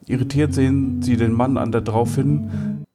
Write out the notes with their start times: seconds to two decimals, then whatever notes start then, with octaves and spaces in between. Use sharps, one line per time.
0.12 C#3 C#4
0.36 F#2
0.49 C4
0.60 C#3 C#4
0.84 F#2 B3
1.08 G#2
1.32 G#2
1.56 G#2
1.81 G#2
2.05 D3 A#3
2.19 G#3
2.30 G2 A3
2.53 D3 G#3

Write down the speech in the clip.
Irritiert sehen sie den Mann an, der daraufhin